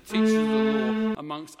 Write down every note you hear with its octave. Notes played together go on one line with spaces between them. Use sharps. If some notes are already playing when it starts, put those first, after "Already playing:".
A3